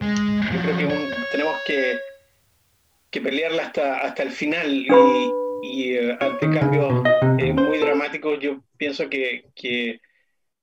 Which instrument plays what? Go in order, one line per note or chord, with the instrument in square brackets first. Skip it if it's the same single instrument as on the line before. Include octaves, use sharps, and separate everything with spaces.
[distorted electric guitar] G#3
F3 F#3
C#5
C#5
[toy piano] D4 B4 B5
[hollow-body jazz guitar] C#5
D#3
C#3
B2
D#5
C3
D#2
C5
A4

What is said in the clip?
yo creo que un, tenemos que, que, pelearla hasta, hasta el final y, y uh, ante cambios eh, muy dramáticos yo pienso que, que,